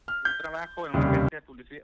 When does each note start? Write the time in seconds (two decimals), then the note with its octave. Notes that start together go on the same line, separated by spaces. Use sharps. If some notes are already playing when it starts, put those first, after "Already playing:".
0.08 F6
0.25 G6
0.94 F1 D#2 C#3 G3